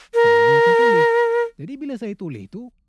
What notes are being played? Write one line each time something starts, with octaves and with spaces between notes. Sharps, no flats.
A#4